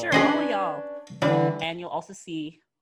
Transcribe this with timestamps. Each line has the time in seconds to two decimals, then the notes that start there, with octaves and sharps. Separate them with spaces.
0.12 C#4 D4 G#4 B4 D#5 C6
1.22 D3 E3 G3 D4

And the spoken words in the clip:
sure, all of y'all. and you'll also see